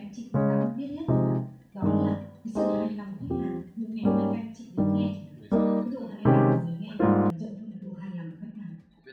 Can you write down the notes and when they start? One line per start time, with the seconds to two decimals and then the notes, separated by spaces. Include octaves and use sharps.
0.34 C#3 G#3 C#4
1.08 C3 F3 G#3 D#4
1.82 G2 D#3 G#3
2.55 G#3 D#4 G4 C5 D#5
3.30 F3 C4 G4
4.03 G#2 G3 A#3 C#4 G4
4.78 G2 D#3 G3
5.51 G3 A#3 D#4
6.25 C3 D#3 G#3 C#4 G4
6.99 G#2 G3 A#3 F4 C5